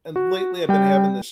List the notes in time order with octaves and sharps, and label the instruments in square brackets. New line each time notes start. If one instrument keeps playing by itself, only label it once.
[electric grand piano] F#4
G3 G5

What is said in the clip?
And lately I've been having this